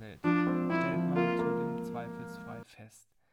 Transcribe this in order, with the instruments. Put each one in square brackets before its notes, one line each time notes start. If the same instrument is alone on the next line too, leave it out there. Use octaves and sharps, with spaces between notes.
[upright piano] F3 [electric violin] D4
[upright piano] C4
[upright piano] C4 [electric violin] E4
[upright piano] F3
[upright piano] A#3 [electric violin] F4
[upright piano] A#3